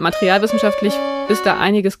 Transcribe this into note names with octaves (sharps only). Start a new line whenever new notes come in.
D#5
C#5 D5
C#4 D5
F#4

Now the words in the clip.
materialwissenschaftlich ist da einiges